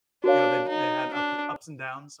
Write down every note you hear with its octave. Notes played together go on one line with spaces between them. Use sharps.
D4 F#4 A#4 C#5 F5
D#4
D4